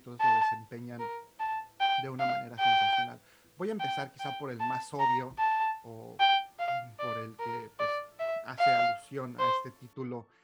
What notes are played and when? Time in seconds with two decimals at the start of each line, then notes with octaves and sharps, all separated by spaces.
0.20 A5
0.99 A#4
1.40 A5
1.80 G5
2.20 F5
2.60 G5
3.80 G5
4.20 G5
4.60 A5
4.99 A#5
5.39 A5
6.20 G5
6.59 F5
6.99 D5
7.39 A#4
7.79 D5
8.19 E5
8.59 F5
9.39 C5